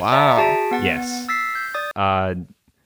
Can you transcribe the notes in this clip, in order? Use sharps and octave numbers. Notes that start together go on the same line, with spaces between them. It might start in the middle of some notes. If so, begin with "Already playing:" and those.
D5 E5 A5 A#5
F#4 G#4 A5 A6 B6 D7
B3 F#5 A6
E6 A6 B6 C7
G6
D5 D#6 A6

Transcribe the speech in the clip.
Wow. Yes. Uh,